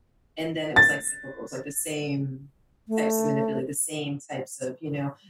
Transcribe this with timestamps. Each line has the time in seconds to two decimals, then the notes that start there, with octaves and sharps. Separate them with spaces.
0.76 A6
2.88 A3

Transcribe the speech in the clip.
And then it was like cyclical. It was like the same types of manipulate, the same types of, you know.